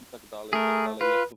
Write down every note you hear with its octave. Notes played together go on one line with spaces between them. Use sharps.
A3 G#4 A#4
F4 B4